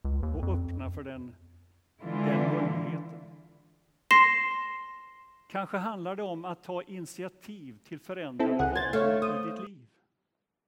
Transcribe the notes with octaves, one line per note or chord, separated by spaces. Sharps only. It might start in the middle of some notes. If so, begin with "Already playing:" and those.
C#2
D#2
F2
D3 E3 G#3 E4 F4
C6 A#6 C7 E7
C4 E4 A4
C#2 G#4 F#5
C5 G#6 A6
A3 C#5 F5
C5 D#6